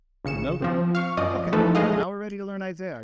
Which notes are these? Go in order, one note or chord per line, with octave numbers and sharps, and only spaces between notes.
A#1 C#3 C#7 E7
F3 C4
F5 C#6
F#2 F3 D5 D#5 D#6
E3 F3 A3 D#4 A4 B4
A#1 G#3 A3 G#4 D#5 F5